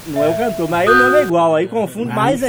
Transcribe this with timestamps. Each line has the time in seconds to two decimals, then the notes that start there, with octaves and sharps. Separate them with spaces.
0.16 E5
0.87 F#4 D#6 F#6 G6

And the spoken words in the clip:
Não é, o cantor, mas aí o nome é igual, aí confunde Não, mais não